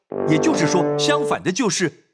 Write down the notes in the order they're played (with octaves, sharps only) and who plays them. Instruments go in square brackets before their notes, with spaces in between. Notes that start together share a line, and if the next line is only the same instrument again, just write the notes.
[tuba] G1
D3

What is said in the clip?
也就是说，相反的就是。